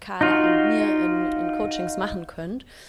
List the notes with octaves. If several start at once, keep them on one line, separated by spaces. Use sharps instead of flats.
D#4 F4 F#4